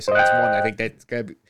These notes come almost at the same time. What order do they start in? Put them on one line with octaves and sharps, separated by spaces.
C5 D#5 F#6 G5